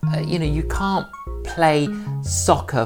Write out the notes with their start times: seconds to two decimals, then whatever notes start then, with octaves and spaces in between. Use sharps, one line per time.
0.03 D#3
0.45 A#1
0.75 F6
1.13 C#6
1.27 A#1
1.49 G6
1.86 G#3
2.07 C#3
2.26 F2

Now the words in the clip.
Uh, you know, you can't play soccer,